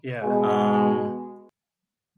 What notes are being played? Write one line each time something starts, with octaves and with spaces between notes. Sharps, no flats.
B2 G#3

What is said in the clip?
Yeah. Um,